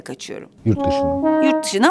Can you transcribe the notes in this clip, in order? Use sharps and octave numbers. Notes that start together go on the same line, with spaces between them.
C#4
D#4